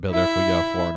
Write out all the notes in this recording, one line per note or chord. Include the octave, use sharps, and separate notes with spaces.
E4 E5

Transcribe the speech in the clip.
builder if we go four and